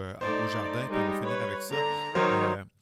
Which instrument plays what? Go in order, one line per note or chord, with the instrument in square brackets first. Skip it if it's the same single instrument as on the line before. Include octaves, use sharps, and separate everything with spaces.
[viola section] A3 D#4 D5 [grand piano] C5
[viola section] G3 G#3 D#4
B4 C#5
D3 A#5
[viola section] D#3 D#4 C#5 [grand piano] F#3 A#4 C5